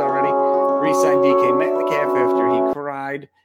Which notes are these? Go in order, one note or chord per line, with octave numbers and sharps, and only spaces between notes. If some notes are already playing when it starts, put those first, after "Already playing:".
Already playing: B3 E4 F#4 G#4
C#4
G#3
G#3
F#4
C#4
F#3
C#5
C#5
A4
D4
E5
B4
F#4
C#4
C#4
C#4
A3